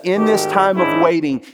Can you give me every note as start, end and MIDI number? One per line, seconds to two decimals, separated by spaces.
0.15 0.66 32
0.15 0.66 51
0.15 0.66 67
0.75 1.04 44
0.75 1.04 61
0.75 1.04 62
0.75 1.04 64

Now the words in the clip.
in this time of waiting